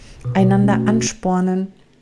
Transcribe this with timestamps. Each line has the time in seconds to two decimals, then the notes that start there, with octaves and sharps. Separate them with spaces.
0.25 B2
0.61 A3 C#4 F#4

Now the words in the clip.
einander anspornen.